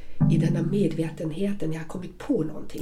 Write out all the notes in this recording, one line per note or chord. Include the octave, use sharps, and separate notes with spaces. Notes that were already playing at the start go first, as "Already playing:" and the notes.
D3 E3 G3 B3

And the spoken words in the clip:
i denna medvetenheten jag har kommit på någonting.